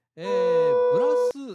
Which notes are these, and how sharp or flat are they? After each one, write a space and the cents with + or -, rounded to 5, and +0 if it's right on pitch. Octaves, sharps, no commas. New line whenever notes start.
A#3 -25 B4 +0